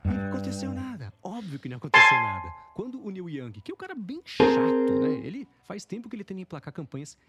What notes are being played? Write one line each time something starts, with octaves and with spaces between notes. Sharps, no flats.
G2
G#5 A5 C6
C4 G#4 A#4 C5 G#5 A5